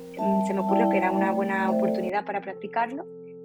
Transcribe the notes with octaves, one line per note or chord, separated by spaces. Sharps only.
G3 E5 A5
G3
G3
A5
E4 D5 G5
E4
E4
A3
A3
A3
A3 C5 E5
A3 A4 D5